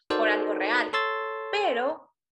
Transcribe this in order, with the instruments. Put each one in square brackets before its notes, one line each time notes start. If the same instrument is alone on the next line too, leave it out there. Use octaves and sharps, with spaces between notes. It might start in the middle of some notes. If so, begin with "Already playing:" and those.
[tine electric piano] D#4 F#4 A4 A#4 C5 D5
A4 C#5 C6 E6 A6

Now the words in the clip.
por algo real, pero